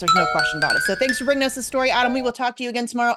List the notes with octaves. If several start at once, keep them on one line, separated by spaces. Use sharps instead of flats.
E6
A#4 D#5 F#5 F6
F#6
G6
F#6
G6
G#6
A6
C5 D#5 G5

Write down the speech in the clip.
There's no question about it. So thanks for bringing us the story, Adam. We will talk to you again tomorrow.